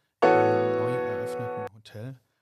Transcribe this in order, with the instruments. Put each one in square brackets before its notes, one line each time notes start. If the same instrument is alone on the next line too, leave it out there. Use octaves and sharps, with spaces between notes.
[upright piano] E3 B3 F#4 A4 C#5